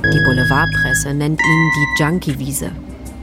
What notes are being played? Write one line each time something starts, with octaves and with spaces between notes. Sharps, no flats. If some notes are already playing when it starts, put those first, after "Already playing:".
G#1 G#6
A#5 C6 B6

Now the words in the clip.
Die Boulevardpresse nennt ihn die Junkie-Wiese.